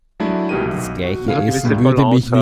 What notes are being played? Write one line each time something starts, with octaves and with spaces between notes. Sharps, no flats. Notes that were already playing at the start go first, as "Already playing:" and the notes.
F#3 G#3 A3 D4 E4
C2 B2 D#3 G4 A#4 D#7
B1
F#4
G#4 F5
C#2 G2 A3